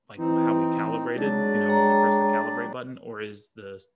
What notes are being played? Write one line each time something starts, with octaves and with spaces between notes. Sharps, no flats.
E3 C4 D#4
F#3 G#3 D4 D5
C#5 G5 A#5